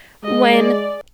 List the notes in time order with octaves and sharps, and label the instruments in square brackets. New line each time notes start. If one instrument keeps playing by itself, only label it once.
[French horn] G#3 [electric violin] D#5
[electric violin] D5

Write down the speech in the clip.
when